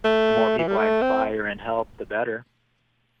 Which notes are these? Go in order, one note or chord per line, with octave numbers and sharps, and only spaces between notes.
A3
E3
G3
A3
C4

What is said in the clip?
the more people I inspire and help, the better.